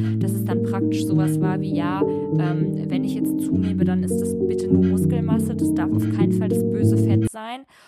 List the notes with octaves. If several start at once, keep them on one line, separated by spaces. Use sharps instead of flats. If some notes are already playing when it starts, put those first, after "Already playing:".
Already playing: A2
G3
A#3
D#4
D#3
G3
D4
A4
D#3
G3
C4
D#4
F#2
F#3
A#3
F#4
F#2
D#3
A3
D#4
A2
F#3
A#3
A2
A2